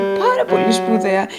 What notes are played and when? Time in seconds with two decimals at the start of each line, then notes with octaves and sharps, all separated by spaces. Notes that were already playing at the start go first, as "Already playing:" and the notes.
Already playing: G3
0.48 F#3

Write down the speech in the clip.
πάρα πολύ σπουδαία